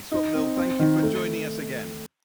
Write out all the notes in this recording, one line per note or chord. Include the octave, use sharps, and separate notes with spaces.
D#4
C4
C4
D#3
A3